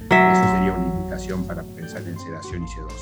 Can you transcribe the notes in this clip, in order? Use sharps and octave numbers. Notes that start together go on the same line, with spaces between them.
F#3 E5